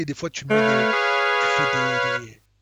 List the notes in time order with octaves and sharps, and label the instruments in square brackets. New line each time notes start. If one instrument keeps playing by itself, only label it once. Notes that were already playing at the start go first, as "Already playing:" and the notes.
[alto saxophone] A3 [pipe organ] B4 C#5 F5
[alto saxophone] G#4